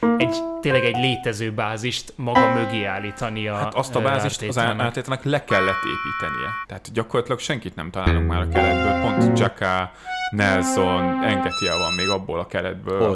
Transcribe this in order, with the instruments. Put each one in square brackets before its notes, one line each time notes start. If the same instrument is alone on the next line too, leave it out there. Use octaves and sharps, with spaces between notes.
[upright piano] A#3
E4
C5
F#5
[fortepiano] C4 B5
[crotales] C#6 E6 F#6 A#6 D7
[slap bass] E2
[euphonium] C4 [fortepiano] F#4 G5 [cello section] F5
[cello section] A#2 [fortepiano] F#3
[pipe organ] F#5
C4
E6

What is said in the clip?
egy tényleg egy létező bázist maga mögé állítania. Hát azt a bázist az Ártétának le kellett építenie. Tehát gyakorlatilag senkit nem találunk már a keretből. Pont Jacka Nelson, Engetia van még abból a keretből, Holding.